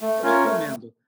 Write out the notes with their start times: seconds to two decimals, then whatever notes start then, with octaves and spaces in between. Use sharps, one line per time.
0.02 A3
0.23 C#4 F4 A#4 C#5
0.44 A3